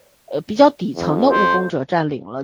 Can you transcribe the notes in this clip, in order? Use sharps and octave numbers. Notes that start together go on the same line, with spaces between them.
F2
C5